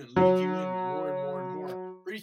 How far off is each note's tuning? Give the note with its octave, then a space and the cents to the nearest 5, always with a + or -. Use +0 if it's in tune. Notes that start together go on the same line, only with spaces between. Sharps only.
F#3 -5